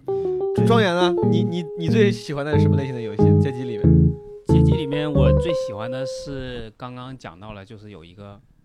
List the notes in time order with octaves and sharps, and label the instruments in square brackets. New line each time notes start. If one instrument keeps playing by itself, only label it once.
[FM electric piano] G4
F#4
G4
A#2 F#3 A3 G#4
F4
A4
A#2 G3 A#3 G#4
A#2 G3 A#3
G2 D#3 G#3 A4
G2 D#3 G#3 G#4
E2 C#3 E3 A3
E2 C#3 E3 A3 A4
A#4
B4
D2 D3 G3 C#5
C5
B4
C5